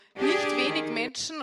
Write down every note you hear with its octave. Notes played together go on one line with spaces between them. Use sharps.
D4 G4 G#4
D#3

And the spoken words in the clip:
nicht wenig Menschen,